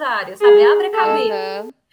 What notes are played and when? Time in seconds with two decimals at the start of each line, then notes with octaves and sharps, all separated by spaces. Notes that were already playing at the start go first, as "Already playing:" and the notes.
0.41 G#4
0.93 A4